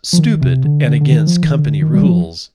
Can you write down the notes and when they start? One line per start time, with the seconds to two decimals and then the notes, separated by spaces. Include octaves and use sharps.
0.13 F3
0.18 D#3
0.42 C3
0.65 D3
0.88 D3
1.01 D3
1.12 D#3
1.27 F3
1.43 D#3
1.59 D3
1.82 D#3
1.94 G3
2.05 F3